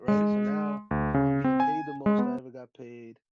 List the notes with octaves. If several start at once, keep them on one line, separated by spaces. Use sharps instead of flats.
G#3
D2
C#3
C4
G#5
G#3
B3